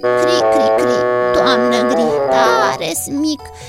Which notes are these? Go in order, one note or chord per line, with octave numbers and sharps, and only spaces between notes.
B2
A2
B2
E3
D#3
D3
C#3
C3
B2
C3